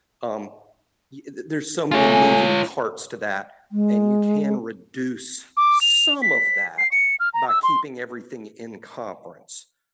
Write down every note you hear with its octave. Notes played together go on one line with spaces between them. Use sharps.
A3 F4 C#5 G#5
G#3
D6
F7
B6
C7
C#7
F6
A#5
E6
C6